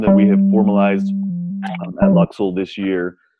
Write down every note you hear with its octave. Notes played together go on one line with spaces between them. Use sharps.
G3
F3
G3
F3
G3
F3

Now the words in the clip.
that we have formalized um, at Luxul this year.